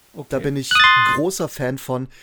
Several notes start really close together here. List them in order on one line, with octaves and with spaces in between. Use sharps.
F#6 D#6 A6 C6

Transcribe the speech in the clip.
Okay. Da bin ich großer Fan von.